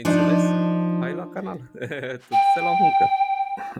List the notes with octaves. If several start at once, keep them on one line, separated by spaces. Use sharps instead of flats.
F3 D4 D#4
G5